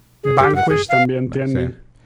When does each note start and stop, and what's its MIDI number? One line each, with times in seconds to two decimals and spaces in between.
0.24 0.37 68
0.40 0.55 67
0.55 0.67 78
0.69 0.82 68
0.89 1.03 77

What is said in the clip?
Vanquish también tiene.